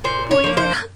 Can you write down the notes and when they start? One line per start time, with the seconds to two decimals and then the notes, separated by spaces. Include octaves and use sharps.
0.04 A#2 C5
0.31 C#5
0.44 F3 A#3
0.57 C5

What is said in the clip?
보이세요?